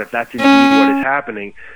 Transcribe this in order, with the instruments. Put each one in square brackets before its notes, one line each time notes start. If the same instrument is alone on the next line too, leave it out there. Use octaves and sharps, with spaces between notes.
[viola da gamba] C#4